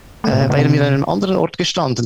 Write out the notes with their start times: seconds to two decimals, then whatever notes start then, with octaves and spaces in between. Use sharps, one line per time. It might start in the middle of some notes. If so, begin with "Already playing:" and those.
0.24 A3
0.33 A2
0.41 B2
0.50 C#3
0.59 C3